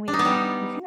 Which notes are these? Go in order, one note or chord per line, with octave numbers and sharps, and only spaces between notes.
D4
D#4
B3
G3